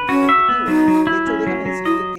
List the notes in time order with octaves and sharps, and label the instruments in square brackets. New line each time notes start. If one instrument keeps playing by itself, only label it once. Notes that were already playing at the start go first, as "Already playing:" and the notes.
Already playing: [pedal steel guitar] B4
[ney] C#4 [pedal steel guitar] F#4
[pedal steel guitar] E5
B3
[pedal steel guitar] F#3 [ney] D#4
[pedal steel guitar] F#3
E4
C#4
F#3
F#3
[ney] E4 [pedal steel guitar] D#5